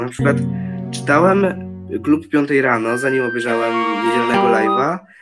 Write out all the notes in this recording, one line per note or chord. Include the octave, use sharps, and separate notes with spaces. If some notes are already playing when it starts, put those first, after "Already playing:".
F#2 C3 F#3 A#3
G6
A#3
C#6
A#5
G3
D#6